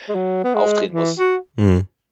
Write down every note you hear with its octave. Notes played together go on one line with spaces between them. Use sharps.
G#3
F#3
B3
G#3
E3
F#4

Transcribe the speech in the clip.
aufdrehen muss. Mhm.